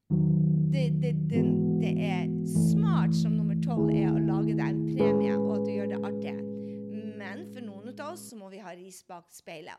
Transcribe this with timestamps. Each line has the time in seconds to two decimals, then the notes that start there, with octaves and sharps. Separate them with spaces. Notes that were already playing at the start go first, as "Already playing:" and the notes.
0.10 E2 D#3 F#3
1.32 G#2 E3 G#3 B3 F#4
2.55 F#2 E3 A3
3.77 D#2 D#3 A3 E4 G#4
5.00 A2 G#3 C#4 G#4 B4